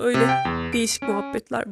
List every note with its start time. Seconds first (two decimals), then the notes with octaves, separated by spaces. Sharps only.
0.14 C3
0.29 G5
0.45 E2
0.73 D7
1.02 C#4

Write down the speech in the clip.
Öyle değişik muhabbetler.